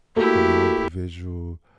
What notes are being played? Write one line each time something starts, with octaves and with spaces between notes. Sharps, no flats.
A3 A#3 E4 F#4 G4 A4